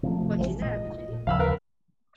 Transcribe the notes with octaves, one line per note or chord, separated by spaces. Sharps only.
C3 F3 A3
A#1 E3 G#3
A#2 D#5
D#2 C#3 F3 F5 B5 E6
A#4 B4